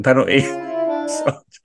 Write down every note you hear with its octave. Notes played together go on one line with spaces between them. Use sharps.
C#3
F4
E4
D4
D#4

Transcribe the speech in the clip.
penalty. so